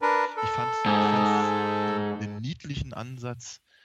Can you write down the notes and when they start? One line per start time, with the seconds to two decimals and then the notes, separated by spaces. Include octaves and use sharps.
0.02 D4 A#4 B4
0.37 A4
0.86 G#2